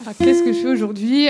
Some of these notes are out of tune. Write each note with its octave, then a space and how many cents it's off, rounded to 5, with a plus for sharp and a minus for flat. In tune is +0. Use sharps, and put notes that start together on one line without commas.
F4 -25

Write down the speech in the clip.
Ah, Qu'est-ce que je fais aujourd'hui?